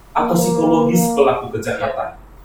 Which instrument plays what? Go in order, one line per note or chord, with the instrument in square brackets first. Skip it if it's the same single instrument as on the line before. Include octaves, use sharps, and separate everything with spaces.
[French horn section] A#3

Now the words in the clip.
atau psikologis pelaku kejahatan.